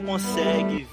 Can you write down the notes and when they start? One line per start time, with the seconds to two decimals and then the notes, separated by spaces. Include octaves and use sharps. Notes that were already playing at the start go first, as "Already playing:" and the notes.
Already playing: G3
0.24 B3
0.33 A3
0.42 G3
0.51 A3